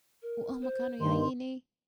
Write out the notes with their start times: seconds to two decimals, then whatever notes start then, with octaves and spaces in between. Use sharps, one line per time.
0.22 A#4
0.62 C5
1.00 G2 D#3 C6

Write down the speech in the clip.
وهم كانوا جاييني